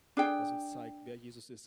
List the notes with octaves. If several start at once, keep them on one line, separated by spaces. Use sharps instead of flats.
D4 G#4 G5